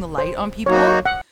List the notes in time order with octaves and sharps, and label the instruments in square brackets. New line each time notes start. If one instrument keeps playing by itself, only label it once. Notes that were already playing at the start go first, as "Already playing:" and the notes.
[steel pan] C5
[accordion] F#3 A#3 D#4 F#4 [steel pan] C#5
[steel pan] F#5